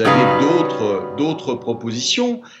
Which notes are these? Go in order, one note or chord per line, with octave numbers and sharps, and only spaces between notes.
C#3 F#3 G3 D#4 B4 F5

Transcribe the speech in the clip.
avez d'autres propositions,